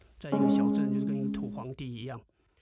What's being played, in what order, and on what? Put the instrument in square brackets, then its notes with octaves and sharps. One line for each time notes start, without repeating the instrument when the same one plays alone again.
[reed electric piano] G#3 C#4